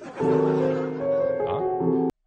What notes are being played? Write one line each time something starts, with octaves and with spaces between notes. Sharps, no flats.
C3 D#3 F#3 A4
C5
C#5
C5
G#4
F#4
C3 E3 C4 A4